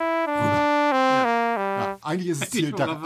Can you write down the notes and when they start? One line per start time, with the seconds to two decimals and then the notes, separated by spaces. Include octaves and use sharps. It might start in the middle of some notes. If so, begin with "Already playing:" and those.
Already playing: E4
0.27 D4
0.92 C4
1.24 A#3
1.57 G3